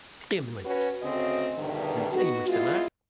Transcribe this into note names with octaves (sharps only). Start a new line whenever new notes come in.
C#4 F#4 B4
D2 C#3 C4 F#4 D#5
E2 G2 B2 D3 D#3
B3 D#4 F#4
G#3 B3 E4 F4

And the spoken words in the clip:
القيم من وين تجي؟ في أي مجتمع